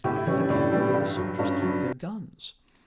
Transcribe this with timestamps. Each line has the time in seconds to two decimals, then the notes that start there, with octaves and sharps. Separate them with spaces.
0.04 A2 G4
0.16 E4
0.27 E3 C#4
0.31 G3
0.38 D4
0.50 A2 D4
0.72 E3 G3
0.94 G2
1.16 F#3
1.39 G2 C#4
1.62 F#3